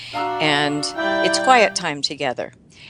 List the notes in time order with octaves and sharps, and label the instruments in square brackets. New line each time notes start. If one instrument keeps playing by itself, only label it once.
[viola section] D4 F#4 [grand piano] F5 A#5 E6
[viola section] G3 D5 G5 [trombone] E4 [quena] G6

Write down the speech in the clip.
and it's quiet time together.